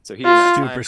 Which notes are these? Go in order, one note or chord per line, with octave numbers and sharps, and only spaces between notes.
F4